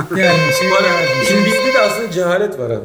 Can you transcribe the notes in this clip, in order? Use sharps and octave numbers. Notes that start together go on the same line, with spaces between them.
C5 C#7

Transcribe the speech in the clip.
Yani senin Bana, yemez mi? şimdi bizde de aslında cehalet var ha.